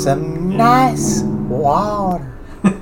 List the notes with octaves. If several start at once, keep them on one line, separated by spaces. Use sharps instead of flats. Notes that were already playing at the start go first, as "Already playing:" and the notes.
Already playing: D3 F#3
D3 F#3
A2
G#2 B2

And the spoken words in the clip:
Some Yeah. nice water.